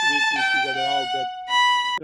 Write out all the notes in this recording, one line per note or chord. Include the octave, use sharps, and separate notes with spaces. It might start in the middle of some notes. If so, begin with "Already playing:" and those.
Already playing: A5
G5
F#5
B5